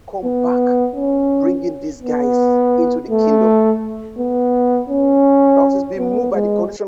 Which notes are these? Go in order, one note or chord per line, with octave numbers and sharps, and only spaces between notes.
B3
C#4
B3
A3
B3
C#4
B3
G#3